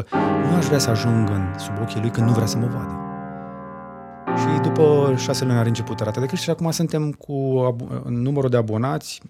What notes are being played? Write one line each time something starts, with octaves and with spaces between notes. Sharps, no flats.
G2 D#3 G#3 C#4 G4
D#2 C#3 G3 A#3
A#2 F3 C4 G4